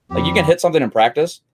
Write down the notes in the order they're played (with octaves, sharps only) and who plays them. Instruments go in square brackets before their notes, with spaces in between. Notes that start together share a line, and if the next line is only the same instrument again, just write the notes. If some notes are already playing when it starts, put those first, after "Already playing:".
[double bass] F2 [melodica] G3 C4 G4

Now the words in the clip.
Like you can hit something in practice,